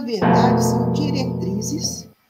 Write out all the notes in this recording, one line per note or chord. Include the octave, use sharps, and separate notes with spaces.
F2 B2 A3 A#3 F#5 G5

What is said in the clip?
verdade, são diretrizes